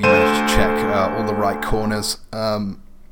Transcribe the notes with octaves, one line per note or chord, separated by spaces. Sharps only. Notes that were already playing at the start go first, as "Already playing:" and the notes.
D2 A4 C5 D#7 E7